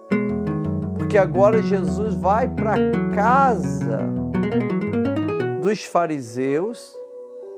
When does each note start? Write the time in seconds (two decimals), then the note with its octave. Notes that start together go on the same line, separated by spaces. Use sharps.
0.11 B2 G#3
0.29 E2
0.47 D#3
0.64 F#2
0.82 F#2
1.00 D#3
1.17 C#2
1.35 B2
1.52 C#2 F#3
1.70 C#2
1.87 E2
2.05 E2
2.23 E2
2.41 E2
2.58 C#3 G#3
2.75 E2 A#3
2.93 E3 F#3
3.11 E2
3.28 E3
3.46 E2
3.64 C#3
3.81 C#3
3.99 B2
4.16 E2
4.34 B2 F#3
4.43 G#3
4.52 B2 A#3
4.60 G#3
4.69 E3 F#3
4.81 G#3
4.87 G#2
4.93 A#3
5.05 G#2 C#4
5.16 D#4
5.22 E3
5.28 G#4
5.39 B2 F#4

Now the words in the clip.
Porque agora Jesus vai para a casa dos fariseus